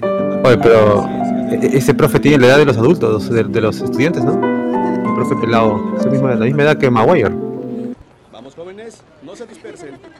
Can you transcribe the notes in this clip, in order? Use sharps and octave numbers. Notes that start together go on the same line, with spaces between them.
G3 D5
D3
D3
D3
F5
G3 E5
B2
G3 G5
B2
F5
A2 E5
A3
A3
A2
A3
A3
E4
A3
F4
A3 G4
G3 A4
C3
C3
G3
C3
E3
E3
E3
B2 G4
B2 E4
B2
F4
B2 G4
B2 B4
B2
G3 A5
B2
A3 C6
D3
D3
A3
C6
G3 B5
A2
C5
A2 D5
A2
A3 B4
D3
D3
A3
C3 G4
C3 F4
A3 G4
A3 A4
B2 B4
A3